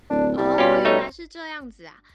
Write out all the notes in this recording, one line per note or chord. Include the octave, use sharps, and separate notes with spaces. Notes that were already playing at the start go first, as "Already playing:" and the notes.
D1 D4
C2 G3
B2 C#4 F4 G4
A3 D#4 C#5